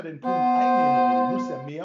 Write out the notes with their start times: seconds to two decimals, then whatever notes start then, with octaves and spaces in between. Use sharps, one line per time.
0.24 B3 C5